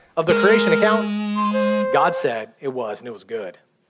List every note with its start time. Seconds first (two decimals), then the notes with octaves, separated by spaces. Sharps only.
0.29 G#3 A#4
1.36 C6
1.53 C5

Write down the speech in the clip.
of the creation account, God said it was, and it was good.